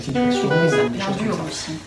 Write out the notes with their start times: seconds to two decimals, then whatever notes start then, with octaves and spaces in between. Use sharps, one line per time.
0.16 B3
0.35 G4
0.51 B4
0.72 G#4